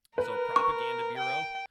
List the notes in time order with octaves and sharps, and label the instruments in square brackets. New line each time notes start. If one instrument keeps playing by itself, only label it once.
[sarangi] A#4 [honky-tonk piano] B4
[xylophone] C#6
[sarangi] G5